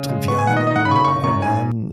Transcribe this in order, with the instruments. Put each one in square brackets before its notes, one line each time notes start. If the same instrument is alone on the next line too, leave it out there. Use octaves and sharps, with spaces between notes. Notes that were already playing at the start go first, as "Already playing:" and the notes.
Already playing: [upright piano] C#3
G#3
[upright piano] B3 [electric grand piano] C#6
[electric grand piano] G#5
[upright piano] D#3 [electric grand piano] F#5
[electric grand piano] D#5
[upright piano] D#4 [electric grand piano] D#5
[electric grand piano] F#5
[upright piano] C#3 [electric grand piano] B5
[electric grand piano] C#6
B5
[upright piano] F#1 [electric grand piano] C#6
[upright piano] F#2 [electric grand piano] C#6
[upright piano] G#2 [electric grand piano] G#5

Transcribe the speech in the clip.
trivialen Roman